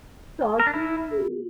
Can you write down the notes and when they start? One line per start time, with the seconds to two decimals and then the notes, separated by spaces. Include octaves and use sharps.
0.60 A#4
0.67 D4
0.74 E4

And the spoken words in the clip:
só que,